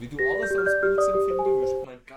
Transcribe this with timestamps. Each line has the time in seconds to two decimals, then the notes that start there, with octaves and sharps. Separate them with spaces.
0.19 G4 A#6
0.35 D5
0.43 G6
0.51 G4
0.58 F6
0.66 D5 G6
0.83 G4 F6
0.98 D5 D#6
1.14 G4 D#6
1.30 C5
1.39 G#5
1.46 G4
1.63 C5